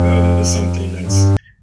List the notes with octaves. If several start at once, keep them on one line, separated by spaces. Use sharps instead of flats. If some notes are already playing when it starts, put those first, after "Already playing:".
Already playing: F2
G2